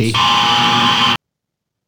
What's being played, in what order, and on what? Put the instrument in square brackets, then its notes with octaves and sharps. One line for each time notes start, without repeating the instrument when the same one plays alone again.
[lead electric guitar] E2 A#2